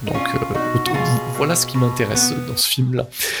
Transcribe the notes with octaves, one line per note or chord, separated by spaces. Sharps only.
D#4
B2 C#4 F4
B2 D#4 F#4
F#4
B2 F4 G#4
B2
B2
B3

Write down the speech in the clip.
Donc euh, voilà ce qui m'intéresse dans ce film-là.